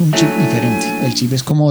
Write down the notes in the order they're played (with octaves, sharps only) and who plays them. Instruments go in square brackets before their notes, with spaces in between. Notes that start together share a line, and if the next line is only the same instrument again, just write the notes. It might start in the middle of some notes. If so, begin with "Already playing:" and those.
[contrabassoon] A#1 [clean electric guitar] F#3 A3 [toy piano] E4 E5 [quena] G#5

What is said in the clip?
un chip diferente. El chip es como